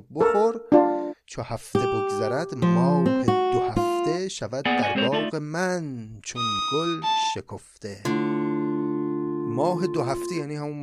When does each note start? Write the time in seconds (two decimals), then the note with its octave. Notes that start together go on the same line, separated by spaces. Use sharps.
0.21 A4 A#4
0.72 D4 F4
1.75 G4
2.62 F3
3.06 C4
3.28 F#4
3.76 F4
4.65 A#3 B3 G#4 D5 F#5 G#5
4.82 F#4 D5 D#5 F#5 G#5
4.95 G#3 C4 G#4 C5 C#5
5.12 A3 D#4 F4 D5 E5
6.37 D#6
7.03 A5
8.05 A2 D3 F4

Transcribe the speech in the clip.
بخور. چو هفته بگذرد ماه دو هفته شود در باغ من چون گل شکفته. ماه دو هفته یعنی همون